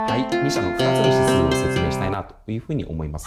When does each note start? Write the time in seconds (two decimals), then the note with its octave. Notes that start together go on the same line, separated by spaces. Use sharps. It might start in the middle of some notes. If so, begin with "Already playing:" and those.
Already playing: A3 A4
0.08 C4
0.32 F4
0.56 F4
0.79 C3
1.04 G3
1.28 C4
1.51 C5
1.76 G3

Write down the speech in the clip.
はい。2社の2つの指数を説明したいなというふうに思います。